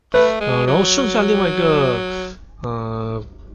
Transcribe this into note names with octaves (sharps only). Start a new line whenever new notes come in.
A3 B4
G#3
F#3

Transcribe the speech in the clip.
呃，然后剩下另外一个呃